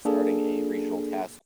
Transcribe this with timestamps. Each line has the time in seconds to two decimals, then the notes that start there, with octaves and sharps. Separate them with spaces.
0.05 A#3 D4 G#4 A4